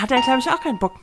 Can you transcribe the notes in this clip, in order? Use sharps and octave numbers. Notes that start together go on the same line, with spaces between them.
A#5 F7